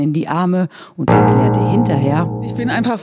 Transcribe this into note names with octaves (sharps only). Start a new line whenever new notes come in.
A#1 G#2